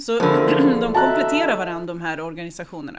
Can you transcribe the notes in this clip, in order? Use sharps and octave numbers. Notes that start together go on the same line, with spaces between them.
E2 D3 F3 A#3 F4 G#4 A#4 B5
F#4 D#5 E5 A5 A#5 F#6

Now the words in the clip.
Så de kompletterar varandra de här organisationerna.